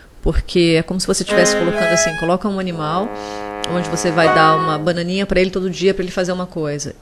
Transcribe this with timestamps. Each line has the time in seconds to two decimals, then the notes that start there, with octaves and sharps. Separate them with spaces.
1.28 G#3 C4 D#5
1.75 E5 G#5
2.69 G#2
4.24 F#4 D#5 F#5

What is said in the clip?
porque é como se você estivesse colocando assim, coloca um animal onde você vai dar uma bananinha para ele todo dia para ele fazer uma coisa.